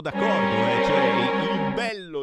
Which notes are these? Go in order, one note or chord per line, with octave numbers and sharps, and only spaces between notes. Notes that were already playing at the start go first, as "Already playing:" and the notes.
G3 C4 C#4 A#4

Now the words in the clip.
d'accordo, eh, cioè il bello